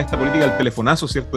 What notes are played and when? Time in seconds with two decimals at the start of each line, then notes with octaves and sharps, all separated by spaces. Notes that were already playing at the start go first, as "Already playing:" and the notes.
Already playing: C3 G3 D4
0.14 A4
0.19 B4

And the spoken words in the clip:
esta política del telefonazo, ¿cierto?